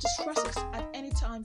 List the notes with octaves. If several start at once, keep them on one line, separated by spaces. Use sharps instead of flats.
F5
E4 C#5 F#5
A#3 A#4 D#5
C4 G#4
D#4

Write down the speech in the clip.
to stressors at any time